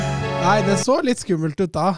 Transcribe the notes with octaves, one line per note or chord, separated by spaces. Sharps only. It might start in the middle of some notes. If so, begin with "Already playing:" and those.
Already playing: C#2 C#3 F#3 E5 G#5
A4 C#5